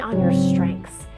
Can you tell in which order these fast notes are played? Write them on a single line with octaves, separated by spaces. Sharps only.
F#3 G#2 C#3 C4